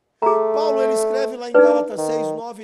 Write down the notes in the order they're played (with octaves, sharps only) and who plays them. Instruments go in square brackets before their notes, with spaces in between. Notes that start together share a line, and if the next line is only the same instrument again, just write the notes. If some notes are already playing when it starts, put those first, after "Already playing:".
[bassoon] A3 [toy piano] G#4 A#5
[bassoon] D4 [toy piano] D#4 B4
[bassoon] D#3